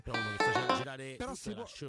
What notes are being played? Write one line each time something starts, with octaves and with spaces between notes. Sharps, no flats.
G4
A4
F#4
C4